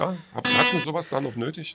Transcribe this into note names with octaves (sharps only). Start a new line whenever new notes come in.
B3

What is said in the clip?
Jahre? Hatten wir sowas da noch nötig?